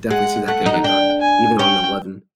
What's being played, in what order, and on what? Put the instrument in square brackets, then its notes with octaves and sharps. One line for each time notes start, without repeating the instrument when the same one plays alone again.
[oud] G#3 [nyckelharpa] F#5
[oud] A3 [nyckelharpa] F#5
[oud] D#4
[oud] D4 [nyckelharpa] G5
[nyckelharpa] G#5
[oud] C#4 [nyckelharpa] G5